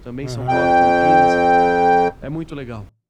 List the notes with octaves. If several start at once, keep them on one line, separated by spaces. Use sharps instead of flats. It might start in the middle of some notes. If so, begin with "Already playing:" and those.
F2 G5